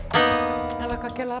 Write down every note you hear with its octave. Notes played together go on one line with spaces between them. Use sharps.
A#3 B3 D#4